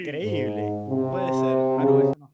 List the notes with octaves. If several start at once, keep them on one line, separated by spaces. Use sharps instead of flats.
G#2
C3
C#3